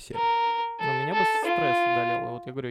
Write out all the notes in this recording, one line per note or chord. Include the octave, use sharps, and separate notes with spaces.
A#4
A4
A4
F4